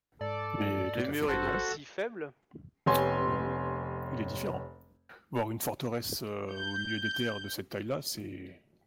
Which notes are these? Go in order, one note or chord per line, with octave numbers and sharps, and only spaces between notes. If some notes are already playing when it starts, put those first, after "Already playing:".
G#2 A4 D5
G#1 F#4 A4 C5
F1 B3 G4 C#5 G#5 C6
G6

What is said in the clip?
Mais Le mur est donc si faible? Non, il est différent. Voir une forteresse euh, au milieu des terres de cette taille-là, c'est